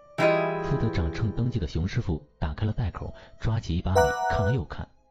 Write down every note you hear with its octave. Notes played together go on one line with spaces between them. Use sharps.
E3 G3 E4 F4 G#4 D#5
B4 E5 F#5 A#5 D6 F#6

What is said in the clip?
负责掌秤登记的熊师傅打开了袋口，抓起一把米看了又看，